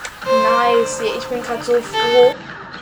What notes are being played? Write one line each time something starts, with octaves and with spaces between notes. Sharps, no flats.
C5
A4